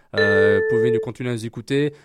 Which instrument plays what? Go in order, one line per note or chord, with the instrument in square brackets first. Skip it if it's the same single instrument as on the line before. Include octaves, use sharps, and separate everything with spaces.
[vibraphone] A4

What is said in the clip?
Euh, vous pouvez nous continuer à nous écouter.